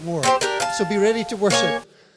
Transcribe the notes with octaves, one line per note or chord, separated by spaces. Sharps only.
C4 G4 C5
D4 G4 A#4
F5 A5
A#3 C#5 G#5